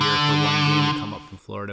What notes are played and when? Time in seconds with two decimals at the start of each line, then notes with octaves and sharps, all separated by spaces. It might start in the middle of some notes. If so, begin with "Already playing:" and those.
0.01 D3